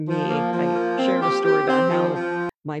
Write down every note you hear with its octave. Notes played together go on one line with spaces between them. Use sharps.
F3
A#3
F3
A#3
C4
G4
G4
C4
F3
F3